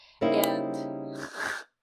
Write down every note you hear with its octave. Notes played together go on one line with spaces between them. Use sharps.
C#3 G3 A#3 C4 D#4 E4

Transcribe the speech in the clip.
And